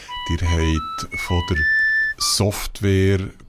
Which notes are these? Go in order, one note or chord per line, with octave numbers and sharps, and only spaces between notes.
B5
B5
B5
E6
C#7
B5
A6
D6